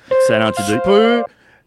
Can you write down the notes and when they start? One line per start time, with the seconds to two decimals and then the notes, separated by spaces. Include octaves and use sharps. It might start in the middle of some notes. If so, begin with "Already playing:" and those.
0.11 C5
0.26 C5
0.41 C5
0.57 F5
0.73 C5
0.88 F5
1.04 D5